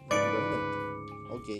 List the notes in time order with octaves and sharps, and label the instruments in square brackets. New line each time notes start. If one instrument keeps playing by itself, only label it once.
[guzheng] G#2 C#3 F3 [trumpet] B4 [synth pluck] D5 D7 [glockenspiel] D6 C#7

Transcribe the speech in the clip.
naturalmente. Ok,